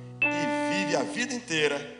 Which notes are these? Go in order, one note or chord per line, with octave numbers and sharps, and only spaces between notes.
D4 E7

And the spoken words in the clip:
e vive a vida inteira